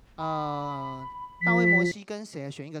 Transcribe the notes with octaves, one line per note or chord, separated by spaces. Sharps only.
B5
F3 B6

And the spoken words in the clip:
呃，大卫、摩西跟谁选一个？